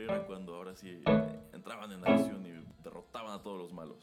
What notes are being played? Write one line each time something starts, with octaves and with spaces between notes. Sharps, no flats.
G3
D#3 A3 B4 C#5 D#5
A3 C4 C#4 E4 G#4 E5